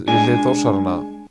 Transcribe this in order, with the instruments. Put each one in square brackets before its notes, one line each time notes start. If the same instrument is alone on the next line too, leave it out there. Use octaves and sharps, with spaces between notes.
[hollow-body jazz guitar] G#3 D4 [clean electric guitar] G#5